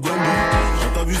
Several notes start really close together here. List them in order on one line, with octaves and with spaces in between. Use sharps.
F3 G#3 E3